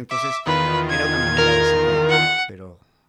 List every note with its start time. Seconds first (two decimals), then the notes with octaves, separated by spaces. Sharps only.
0.11 E5 D6
0.46 E2 D#3 F4 B4
0.90 G#6
1.38 A#4
2.10 F#5